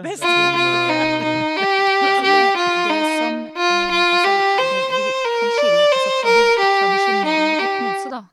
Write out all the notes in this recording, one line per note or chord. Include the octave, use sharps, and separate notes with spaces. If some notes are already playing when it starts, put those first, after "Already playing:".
F4
F4
D#4
D#4
G4
G4
F4
D#4
F4
F4
G4
C5
C5
A#4
D5
C5
A#4
G4
D#4
G4